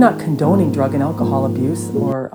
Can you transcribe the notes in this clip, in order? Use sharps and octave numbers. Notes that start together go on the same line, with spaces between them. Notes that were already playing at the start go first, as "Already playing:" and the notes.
Already playing: D#3 G#3 F4
G#2 F3 A#3
G#2 F3 A#3
A#2 G#3 F4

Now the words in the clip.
not condoning drug and alcohol abuse or